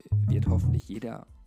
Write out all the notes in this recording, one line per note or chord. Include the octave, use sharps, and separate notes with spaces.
G#2
G2 C3 G#3
F2 B2 F3 D4
F2 B2 D3